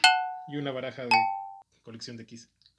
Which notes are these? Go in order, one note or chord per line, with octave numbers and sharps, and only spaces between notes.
F#5 A5 F#6 E7 F#7 G7
G5 A5